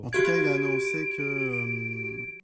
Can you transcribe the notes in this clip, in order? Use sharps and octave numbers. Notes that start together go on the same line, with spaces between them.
F#4 G4 G#6 D7